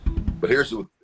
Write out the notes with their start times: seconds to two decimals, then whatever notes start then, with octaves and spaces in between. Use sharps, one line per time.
0.06 E4
0.17 G#3
0.28 E3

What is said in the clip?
but here's the,